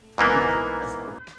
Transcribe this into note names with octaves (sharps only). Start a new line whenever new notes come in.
G#2 E3 A#3 B3